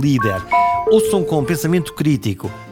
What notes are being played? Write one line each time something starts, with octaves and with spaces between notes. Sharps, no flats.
C#6 G6
F5 B5 C#7
A4